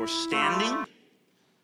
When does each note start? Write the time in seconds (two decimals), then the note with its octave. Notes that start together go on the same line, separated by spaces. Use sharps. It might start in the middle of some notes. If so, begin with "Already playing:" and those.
Already playing: E4
0.33 A3 F4
0.42 G3
0.53 A3